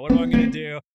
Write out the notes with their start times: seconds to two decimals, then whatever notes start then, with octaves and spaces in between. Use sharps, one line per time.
0.10 B3 C#4
0.33 A#3 C4